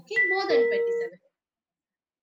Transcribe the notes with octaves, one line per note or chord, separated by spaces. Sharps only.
B6
A#4